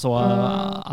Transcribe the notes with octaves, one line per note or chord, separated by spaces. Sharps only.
G3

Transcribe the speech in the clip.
så, eh,